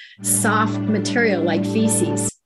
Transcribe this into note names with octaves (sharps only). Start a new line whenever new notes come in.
A2 G3 D4
A2 G3 D4 A4 D5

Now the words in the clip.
soft material like feces.